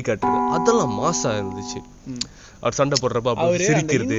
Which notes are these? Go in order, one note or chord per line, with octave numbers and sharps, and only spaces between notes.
B3 G4 F#5 G#5 B5